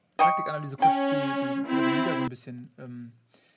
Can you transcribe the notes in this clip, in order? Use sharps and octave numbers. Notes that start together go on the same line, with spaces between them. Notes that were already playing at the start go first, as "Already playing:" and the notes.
D#5 G5 C#6
C#4 G5
C4 E4